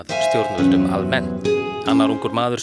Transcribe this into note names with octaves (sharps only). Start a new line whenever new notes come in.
C5 C#5 E5 F5 G#5
E2 G2 C3 F#3 C#4 B4
G#4
C#4 C5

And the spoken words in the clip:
að stjórnvöldum almennt. Annar ungur maður